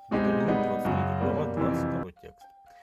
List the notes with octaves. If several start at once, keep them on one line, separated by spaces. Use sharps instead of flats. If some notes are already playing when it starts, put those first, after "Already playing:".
B2 G#3 C4 D#4 G4
G3 B3 D#4
F#2 C#3 F#3
B2 G3 A#3
F2 C3 E3